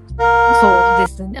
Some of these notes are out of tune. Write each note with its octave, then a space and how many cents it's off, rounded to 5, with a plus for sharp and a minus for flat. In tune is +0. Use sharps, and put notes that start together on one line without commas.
A#4 +0 F5 +25